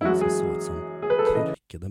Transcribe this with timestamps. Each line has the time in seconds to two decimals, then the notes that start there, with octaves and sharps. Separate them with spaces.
0.01 E4
0.04 F#2 E3 G#3 F#4
0.21 G#4
1.02 G#4
1.10 B4
1.19 A4
1.27 B4
1.35 C#3 E3 D#5